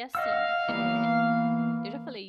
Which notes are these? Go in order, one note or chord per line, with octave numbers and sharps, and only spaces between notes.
D#5 F5 F#5 E6
E3 A#3 B3